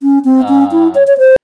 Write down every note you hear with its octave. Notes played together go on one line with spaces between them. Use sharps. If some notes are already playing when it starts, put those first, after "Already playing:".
C#4
C4
C#4
E4
C#5
C#5
C5